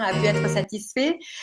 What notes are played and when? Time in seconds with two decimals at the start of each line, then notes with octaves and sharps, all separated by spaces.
0.11 D#2 D#3 F#3 F#4
0.34 A#4